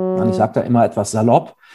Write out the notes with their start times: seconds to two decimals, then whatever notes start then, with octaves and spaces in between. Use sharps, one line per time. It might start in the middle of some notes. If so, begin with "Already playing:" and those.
Already playing: F#3